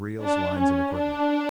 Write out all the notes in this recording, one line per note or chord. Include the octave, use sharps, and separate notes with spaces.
D4
C#4
D4